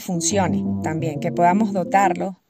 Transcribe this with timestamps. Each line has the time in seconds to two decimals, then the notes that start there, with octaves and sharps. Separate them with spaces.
0.14 E3
0.31 G2
0.48 G3
0.65 G2
0.82 E3
0.99 C#3
1.16 A#3
1.34 F4
1.51 G3
1.68 A#2
1.85 C4
2.03 F4